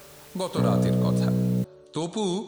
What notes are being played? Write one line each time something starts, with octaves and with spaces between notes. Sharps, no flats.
B1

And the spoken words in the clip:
গত রাতের কথা। তপু